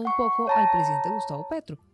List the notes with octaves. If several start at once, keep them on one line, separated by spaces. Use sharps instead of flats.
F#5 C#6
C#5 A5 A#5